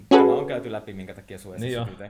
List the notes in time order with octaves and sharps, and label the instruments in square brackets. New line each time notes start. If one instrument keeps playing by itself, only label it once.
[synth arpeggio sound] C#4 F#4 G#4 A4 B4